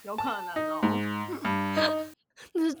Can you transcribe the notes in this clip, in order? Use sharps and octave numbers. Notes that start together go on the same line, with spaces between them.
A5
D#4
G#2
G2
D#4